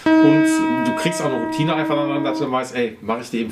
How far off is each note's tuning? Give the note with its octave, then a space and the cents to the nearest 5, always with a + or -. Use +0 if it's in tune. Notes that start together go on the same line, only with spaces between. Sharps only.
D#4 +35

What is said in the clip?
Und du kriegst auch eine Routine einfach dann, dass du weißt, ey, mach ich dir eben